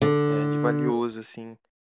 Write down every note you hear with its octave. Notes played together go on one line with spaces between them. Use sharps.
D3